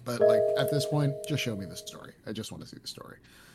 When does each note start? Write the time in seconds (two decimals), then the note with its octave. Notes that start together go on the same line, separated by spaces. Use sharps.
0.20 G#4 A#4 D#5 E5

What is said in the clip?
But like at this point, just show me the story. I just want to see the story.